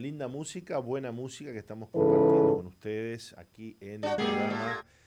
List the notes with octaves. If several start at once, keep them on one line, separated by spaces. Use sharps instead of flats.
G#2 C#3 E3 A4 B4
D4 F#4
A#2 G#3 A#3 G4 G#4
A#2 A3
G#6 A#6